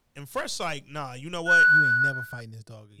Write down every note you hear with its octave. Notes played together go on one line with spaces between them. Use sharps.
F#6